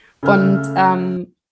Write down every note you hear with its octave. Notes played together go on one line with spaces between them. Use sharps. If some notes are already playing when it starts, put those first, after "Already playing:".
C#3 A3 F6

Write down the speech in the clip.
Und ähm,